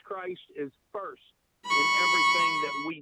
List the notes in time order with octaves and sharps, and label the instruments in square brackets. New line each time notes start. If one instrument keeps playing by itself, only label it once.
[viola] B5 C#6